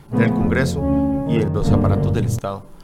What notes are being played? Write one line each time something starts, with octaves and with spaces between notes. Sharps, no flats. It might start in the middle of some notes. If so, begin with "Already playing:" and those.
A#2 C#3 F3 A3 B3
F2
D2 C#4
F#1 D#3
G1 C#2 F#2 A#2 D3 A#3
A#2